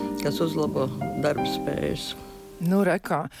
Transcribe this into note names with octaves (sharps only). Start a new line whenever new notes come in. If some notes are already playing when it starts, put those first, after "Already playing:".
Already playing: G#2 G3 A#3 D4 A#5
G#2 G3 A#3 D4
G#1 G#2 G3
G#1 G#2 G3 F5
D#3 G3 C4 G5